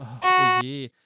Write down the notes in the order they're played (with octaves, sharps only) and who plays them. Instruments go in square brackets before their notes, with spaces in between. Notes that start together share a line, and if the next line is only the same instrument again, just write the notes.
[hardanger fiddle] F#4